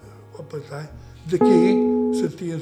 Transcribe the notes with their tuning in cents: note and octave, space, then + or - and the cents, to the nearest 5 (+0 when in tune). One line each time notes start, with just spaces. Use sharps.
B3 -5 G#4 +30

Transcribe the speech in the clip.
va pensar, d'aquí sentien